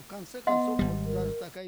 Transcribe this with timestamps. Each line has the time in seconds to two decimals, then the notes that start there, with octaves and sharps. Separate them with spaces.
0.47 B3 D#5 F#5 C6
0.79 G#1 G3
1.05 A#4